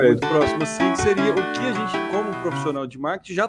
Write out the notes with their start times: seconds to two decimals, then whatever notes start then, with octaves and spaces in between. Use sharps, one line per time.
0.22 D3 F#4 A4
0.41 A3 E4 G4
0.60 A3
0.80 F#3 C#4 E4
0.98 A3 F#4 A4
1.17 D3 C#4 E4
1.37 A3 D4 F#4
1.56 B2
1.75 F#3
1.94 A3 E4 G4
2.13 F#3
2.33 B2
2.51 C#3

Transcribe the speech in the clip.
algo muito próximo assim, que seria o que a gente, como profissional de marketing, já